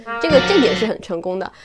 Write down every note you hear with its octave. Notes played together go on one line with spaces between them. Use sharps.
A#3
A#1 F3 F#3 D5 F#5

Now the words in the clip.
这个这点是很成功的。